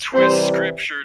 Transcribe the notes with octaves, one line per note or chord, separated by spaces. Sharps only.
C3 E3 G3 C4 C5